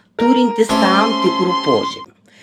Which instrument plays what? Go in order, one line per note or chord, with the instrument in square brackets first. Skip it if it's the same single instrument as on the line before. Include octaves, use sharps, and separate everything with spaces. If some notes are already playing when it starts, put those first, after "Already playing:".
[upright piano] A#4
[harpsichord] A3 C4 G4 [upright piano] C#4 [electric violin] C6
[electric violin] C6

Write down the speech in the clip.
turintis tam tikrų požymių.